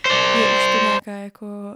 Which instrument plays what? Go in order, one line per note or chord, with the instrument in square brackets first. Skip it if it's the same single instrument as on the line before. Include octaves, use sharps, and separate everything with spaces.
[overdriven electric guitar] C5 D5